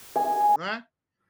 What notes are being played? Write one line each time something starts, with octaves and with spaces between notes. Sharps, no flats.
G#5